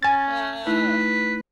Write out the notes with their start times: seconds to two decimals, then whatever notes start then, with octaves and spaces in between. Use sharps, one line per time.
0.03 C#4 G#5 A6
0.67 A3 D#4 E4 B4